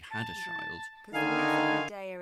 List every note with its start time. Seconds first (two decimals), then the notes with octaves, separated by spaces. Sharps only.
0.10 A5
1.14 D3 D#3 D#4 F5 G#5